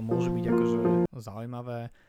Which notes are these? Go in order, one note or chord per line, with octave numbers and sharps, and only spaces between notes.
F3
A#3 F4
F3